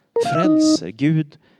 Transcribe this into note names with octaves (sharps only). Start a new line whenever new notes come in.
A#4
F5
E5
D#4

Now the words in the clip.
frälser, Gud